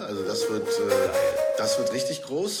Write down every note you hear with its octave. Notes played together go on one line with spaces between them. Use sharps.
A#4
A#4
A#4
C5
C#5
D#5
C5
C#5